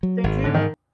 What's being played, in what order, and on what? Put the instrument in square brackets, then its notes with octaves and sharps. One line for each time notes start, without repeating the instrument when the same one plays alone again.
[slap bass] F#3
G#1
[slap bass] G#2 [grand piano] D3
[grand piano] D#3